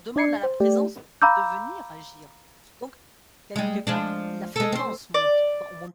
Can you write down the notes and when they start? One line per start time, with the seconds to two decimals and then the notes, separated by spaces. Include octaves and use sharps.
0.16 D4 D5 G#6 C7 C#7
0.43 C5
0.60 A3 G4 D5 G5
1.22 F5 A#5 B5 D6 E6 G6
3.56 G3 G#3
3.87 F3 G#3 D4
4.56 G#3 A4
4.72 C4 C5
5.14 D5